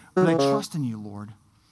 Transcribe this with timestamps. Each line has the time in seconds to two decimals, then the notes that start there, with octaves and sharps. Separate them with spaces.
0.16 F#3
0.27 E3
0.38 C#3